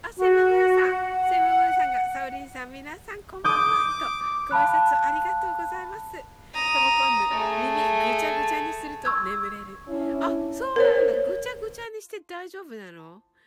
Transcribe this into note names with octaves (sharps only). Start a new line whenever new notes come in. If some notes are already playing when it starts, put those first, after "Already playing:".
F#4
F#5
D6 D#6 G6
F5 A5 B5 F#6
A#5 D#6
A3 G#4
C#6 E6 G#6
C#4 D4 E4
A#4 C5 C#5